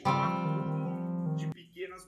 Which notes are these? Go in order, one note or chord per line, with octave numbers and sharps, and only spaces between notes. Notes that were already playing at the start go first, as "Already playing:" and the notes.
C#3 G3 C4 F4
F3
D#3
D#3
F3
D#3